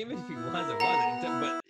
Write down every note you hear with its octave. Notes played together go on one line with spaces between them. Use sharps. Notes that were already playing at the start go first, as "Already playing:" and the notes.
B3
E4
A#4
B3 F#5 A#5
B3
E4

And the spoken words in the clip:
even if he was or wasn't, but